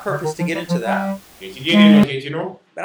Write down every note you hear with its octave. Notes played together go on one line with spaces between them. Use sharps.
D3
D#3
F3
G3
F3
G3
G#3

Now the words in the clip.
purpose to get into that, but